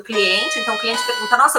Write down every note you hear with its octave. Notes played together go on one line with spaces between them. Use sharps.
D#5
B5 F#6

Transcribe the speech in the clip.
cliente. Então, o cliente pergunta, nossa,